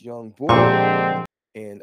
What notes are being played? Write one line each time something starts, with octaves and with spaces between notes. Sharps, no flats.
A#1 A#2 D3 G#3 C4 G4 C#6